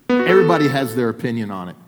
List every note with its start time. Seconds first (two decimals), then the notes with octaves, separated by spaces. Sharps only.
0.09 B3
0.19 F#4
0.29 A4